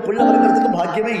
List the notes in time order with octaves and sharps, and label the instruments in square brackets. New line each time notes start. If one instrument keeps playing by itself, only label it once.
[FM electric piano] A#3 C4 D4 [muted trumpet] G5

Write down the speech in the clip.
பிள்ளை பிறக்கிறதுக்கு பாக்கியமே